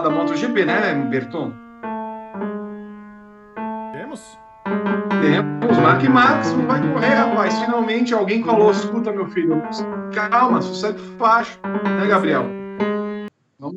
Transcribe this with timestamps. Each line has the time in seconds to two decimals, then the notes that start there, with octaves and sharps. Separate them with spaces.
0.10 D4
0.67 A#3
1.83 A3
2.34 G3
2.41 G#3
3.57 A3
4.66 G3
4.71 G#3
4.86 G3
4.90 G#3
5.11 G3
5.21 D#3
5.29 D3
5.69 A#2
5.78 B2
5.87 C3
6.07 B2
6.25 A2
6.45 E3
6.58 D#3
6.70 D3
6.82 D#3
7.02 A3
7.16 A#3
7.32 G#3
7.46 A3
7.60 A#3
8.45 E3
8.52 F3
8.61 F#3
8.68 G3
8.76 G#3
9.51 A#3
9.64 A3
9.78 G#3
9.92 G3
10.49 F#3
11.64 G3
11.74 G#3
11.85 G3
12.80 G#3